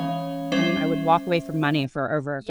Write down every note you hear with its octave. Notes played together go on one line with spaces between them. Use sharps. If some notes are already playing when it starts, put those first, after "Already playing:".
Already playing: E3 G#3 C#4 C#5 F5
G3 C#4 C5 E5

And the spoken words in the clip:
I mean, I would walk away from money for over a Yeah.